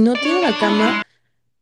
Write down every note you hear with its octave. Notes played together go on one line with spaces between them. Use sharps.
D5
C#4
D4 C#5
D4
B3 E4
D4
G#3 E4